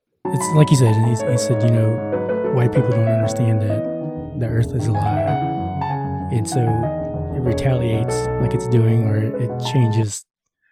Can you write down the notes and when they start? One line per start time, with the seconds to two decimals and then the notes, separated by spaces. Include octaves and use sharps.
0.25 F#3 A5
0.41 G#2 B5
0.56 F#3
0.72 G#2
0.87 A3 A5
1.03 A3 A5
1.19 G#2 C#5
1.27 B4
1.35 A3 C#5
1.50 G#2 C#5
1.63 G#2 D#5
1.76 C#5
1.82 G#2
1.98 G#2
2.12 F#3 B4
2.29 A3 B4
2.44 F#3 A4
2.60 G#2
2.75 A2 B4
2.91 A2 C#5
3.07 B3 E5
3.22 A2 C#5
3.38 B3
3.54 B3
3.69 E3 D#5
3.85 B3
4.01 D#3
4.17 E1
4.32 D#3
4.48 E1
4.64 E1
4.79 D#3
4.95 E2 G#5
5.06 D#3 F#5
5.16 E5
5.26 C#3 F#5
5.41 E3
5.58 F#2
5.73 C#3
5.81 A5
5.89 C#3 G#5
6.04 F#2
6.20 F#2
6.36 E3
6.52 D#3 F#5
6.67 E2 G#5
6.83 D#3 D#5
6.99 E1
7.14 E2
7.30 E1
7.46 E1 C#5
7.61 E1
7.77 F#3
7.92 B2
8.08 B1 A4
8.24 B1
8.40 F#3
8.55 F#3
8.71 A3
8.86 B2
9.02 C#4
9.18 G#3
9.34 G#3 B4
9.49 B2
9.65 B2 A5
9.80 G#3